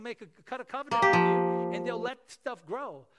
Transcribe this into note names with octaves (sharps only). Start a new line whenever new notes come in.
A#3
G4
F3